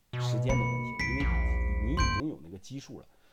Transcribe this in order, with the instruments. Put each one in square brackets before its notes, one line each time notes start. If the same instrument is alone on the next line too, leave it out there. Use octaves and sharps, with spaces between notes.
[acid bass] B2
[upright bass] A#3 [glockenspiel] B5 C#7
[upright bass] C2 [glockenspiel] B6 C7 D7
[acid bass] A#1 [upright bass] D#2
[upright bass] F#2 A#3 [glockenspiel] C6 G6 D7